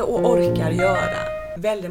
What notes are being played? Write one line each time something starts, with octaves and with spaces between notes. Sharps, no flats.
F3
A#1
F5
D#5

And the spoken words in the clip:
och orkar göra. Väldigt